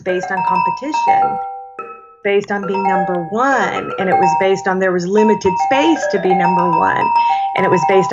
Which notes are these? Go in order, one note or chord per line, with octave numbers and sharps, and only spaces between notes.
C#5
F#5
A#5
B5
A#5
A#5
G5
B4
A#4
B4
A#5
G5
D5
C#5
B4
A#4
B4
C#5
G5
A#5
A#5
A#5
G5
A#5
F#5
C#5
D5
E5
F#5
G5
A#5
B5
A#5
B5
A#5
A#5
G5
B5
A#5
G5
B5